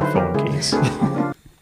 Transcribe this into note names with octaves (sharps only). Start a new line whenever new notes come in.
D3 F#3 D#4 E4 B4 C5
D#3 F#3 B3 G4 A#4
C#3 G#3 E4 G#4
A3 C4 D4 F#4 G#4 B4
C#3 F3 G4
A#3 D4 F4